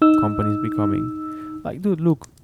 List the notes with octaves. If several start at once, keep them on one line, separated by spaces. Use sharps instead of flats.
D#4 E6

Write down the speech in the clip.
companies becoming, like, dude, look.